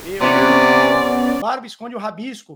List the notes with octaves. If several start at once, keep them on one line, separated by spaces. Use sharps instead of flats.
C3 B3 C#4 D5